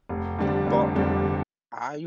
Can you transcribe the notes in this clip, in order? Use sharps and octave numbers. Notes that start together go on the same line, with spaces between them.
F1
F2 D3 G3 D4
F1
F2 D3 G3 D4